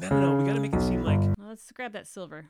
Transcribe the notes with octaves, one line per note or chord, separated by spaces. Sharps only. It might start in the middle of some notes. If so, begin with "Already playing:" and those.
C#3
B1
G1